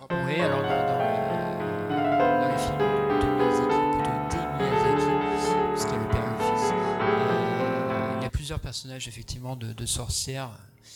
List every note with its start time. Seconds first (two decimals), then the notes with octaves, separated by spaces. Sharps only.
0.10 F3 C5
0.39 G#2 C#5
0.64 F#5
0.70 G#2 F5
0.99 A3 G5
1.30 F3
1.60 G#2
1.90 D3 F#5
1.97 F5
2.04 E5
2.12 F5
2.20 B3 C5
2.50 D2
2.80 G3 G#4
3.10 D3 G4
3.39 B3 G#4
3.69 D3 A4
3.99 D2
4.30 D2
4.59 F#3 G#4
4.71 A4
4.84 G#4
4.89 D3
4.96 A4
5.08 G#4
5.20 D2 A4
5.32 G#4
5.45 A4
5.50 F#3
5.57 G#4
5.80 A2
6.10 A2
6.39 B3 A4
6.62 G#4
6.70 F#3
6.85 G#4
7.00 A2 G4
7.07 G#4
7.30 F3 G4
7.60 C4
7.90 A2